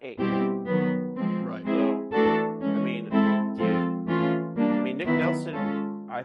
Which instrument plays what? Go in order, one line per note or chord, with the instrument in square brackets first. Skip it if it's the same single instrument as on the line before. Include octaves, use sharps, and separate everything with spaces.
[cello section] B2 G3 C4 E4 G4
D#3 F#3 B3
F3 G#3 C4
G#3 C4 E4 G#4
E3 A3 D4 F#4 A4
E3 G#3 C#4
G#3 C4 E4 A4
F3 G#3 C4 F4 A4
E3 A3 C#4 F4
G3 A#3 D4
D#3 F#3 B3 E4
G#3 C#4 F4 A4